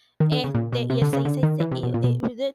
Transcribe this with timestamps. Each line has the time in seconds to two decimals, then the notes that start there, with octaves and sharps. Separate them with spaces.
0.20 D#3
0.32 D3
0.44 C#3
0.55 A#2
0.72 B2
0.90 C3
1.02 D3
1.13 C#3
1.25 D3
1.43 D#3
1.60 E3
1.72 C3
1.83 B2
1.94 A#2
2.04 B2